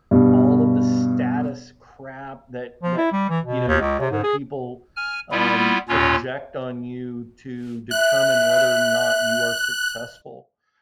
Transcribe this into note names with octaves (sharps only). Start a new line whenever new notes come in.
G2 B2
F3
E4
G3
E3
B2
D#2
C#2
C3
G#2
G#4
G#5 F6
G3 B3 E4 F4
D#2 A#2 C#4 F4 C#5
E5 F#6